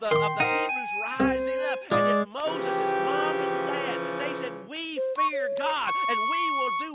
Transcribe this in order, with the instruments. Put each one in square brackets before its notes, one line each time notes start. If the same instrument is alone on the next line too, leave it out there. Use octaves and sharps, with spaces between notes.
[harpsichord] D#3 D6 [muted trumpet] G5 [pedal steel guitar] C6
[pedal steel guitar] D#4 A#4 C5 [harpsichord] F#5
[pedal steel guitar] G#5
[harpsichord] C2 [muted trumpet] C5
[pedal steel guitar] G#3 [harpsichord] D#4 F4 [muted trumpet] D5
[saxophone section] C#3 E3 F3 [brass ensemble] G4
[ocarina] C5
C#6
C#5
[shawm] C#6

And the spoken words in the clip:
the, of the Hebrews rising up. And yet Moses' mom mom and dad. They said, we fear God and we will do